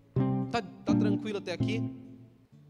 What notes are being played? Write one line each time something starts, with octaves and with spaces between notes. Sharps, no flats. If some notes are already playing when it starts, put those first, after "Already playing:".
C3 G3 C4
A#2 G3 A#3 D4
A#2 A3 C4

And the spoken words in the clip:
Está tá tranquilo até aqui?